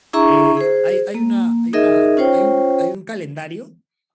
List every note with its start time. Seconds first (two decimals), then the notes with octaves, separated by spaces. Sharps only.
0.13 D4 E4 G#4 E5 A#5 C#6
0.57 G#4 C5
1.14 A#3
1.73 D#4 G#4 A#4 D#5 E5
2.17 C#4 F4 C5 C#5 G5